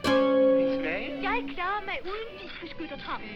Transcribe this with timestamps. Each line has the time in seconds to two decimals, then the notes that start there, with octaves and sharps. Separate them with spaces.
0.04 C#4 C5 D5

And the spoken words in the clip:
Min, min svage? Jeg klarer mig uden dit beskyttertram.